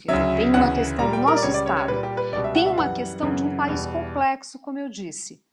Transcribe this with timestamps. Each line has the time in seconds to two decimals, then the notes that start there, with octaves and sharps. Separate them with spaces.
0.08 D2 C#3 F#3 E5
0.54 D2 C#3 E3 F#5
0.98 A#2 G3 A#5
1.13 G5
1.28 A#4
1.36 D5
1.42 C#2 C#3 G3 C#5
1.54 D5
1.66 C#5
1.77 C#5
1.88 A#2 G3 B4
2.03 G4
2.17 B4
2.32 C#2 B2 G3 D5
2.44 E5
2.55 F#5
2.66 E5
2.77 F#2 E3 G3 F#5
3.22 F#2 C#3 E3
3.68 E2 B2 G3